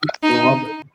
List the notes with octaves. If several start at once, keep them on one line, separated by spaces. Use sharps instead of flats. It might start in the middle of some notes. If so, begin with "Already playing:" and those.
D#4